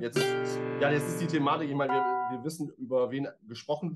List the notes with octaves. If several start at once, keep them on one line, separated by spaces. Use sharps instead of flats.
B2 D3 F3 G4 F5 G5
F#5 B5 F6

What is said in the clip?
Jetzt ist ja jetzt ist die Thematik, ich meine, wir, wir wissen, über wen gesprochen